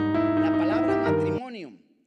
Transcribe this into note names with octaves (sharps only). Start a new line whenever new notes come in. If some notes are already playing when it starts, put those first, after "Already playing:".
Already playing: G#2 G3 D#4
E4
D#4
D#4
E4
G4
G2 D#3 G3 A#4